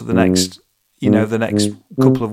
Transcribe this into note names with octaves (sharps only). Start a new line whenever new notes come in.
F#2
G#2
G#2
C3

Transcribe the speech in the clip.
of the next you know the next couple of